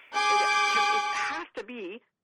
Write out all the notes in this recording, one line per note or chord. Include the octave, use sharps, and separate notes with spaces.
G#4 G#5 D6 G6